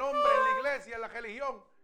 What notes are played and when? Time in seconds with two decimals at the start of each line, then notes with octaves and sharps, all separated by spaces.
0.12 D5
0.24 C#5
0.33 C5